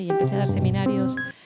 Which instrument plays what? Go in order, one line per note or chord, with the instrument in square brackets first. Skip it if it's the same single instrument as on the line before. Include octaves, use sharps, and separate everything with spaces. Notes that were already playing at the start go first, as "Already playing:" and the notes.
[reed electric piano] G4
C3
G2
B2
C4
G#6